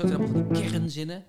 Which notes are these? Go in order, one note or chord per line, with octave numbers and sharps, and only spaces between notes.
A1 F#3
A3
A2
E3
A2 E3